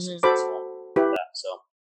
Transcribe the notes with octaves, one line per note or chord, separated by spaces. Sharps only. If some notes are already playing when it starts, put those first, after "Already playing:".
F#4 A4 C5 B5 D6
E4 G4 B4